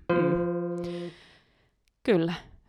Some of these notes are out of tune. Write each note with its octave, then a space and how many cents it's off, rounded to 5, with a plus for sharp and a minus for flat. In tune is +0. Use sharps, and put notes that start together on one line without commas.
F3 -5 C5 -45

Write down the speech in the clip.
Mm. Kyllä,